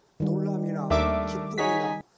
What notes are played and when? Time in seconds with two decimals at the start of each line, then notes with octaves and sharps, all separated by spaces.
0.20 D#3 G3
0.90 D#2 A3 D4 A#4 E5 D6
1.58 D#4 F#4 G#4 C#5 G#5 B6